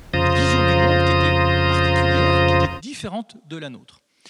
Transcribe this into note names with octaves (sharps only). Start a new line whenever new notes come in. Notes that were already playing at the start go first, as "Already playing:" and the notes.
F2 C#3 F4 C5 A#5 D#6